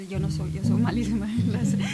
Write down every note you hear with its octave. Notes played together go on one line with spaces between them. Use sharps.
F1 C#2 D#3
A2 E3 G3 A#3
C2 D4
G#2 B2 F3 F#3
A1 D3 G3